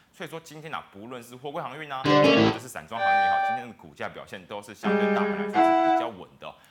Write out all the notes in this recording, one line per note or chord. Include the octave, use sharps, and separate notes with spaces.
D3 G3 C5
A3 A#3 C#4 A4
A2 E3
D5 G5
G3 G#3
E4 F#5